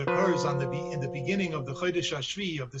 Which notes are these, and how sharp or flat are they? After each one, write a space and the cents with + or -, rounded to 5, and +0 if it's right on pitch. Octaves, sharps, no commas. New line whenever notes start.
F3 +25 B4 +0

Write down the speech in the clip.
occurs on the in the beginning of the Chodesh Hashvi of the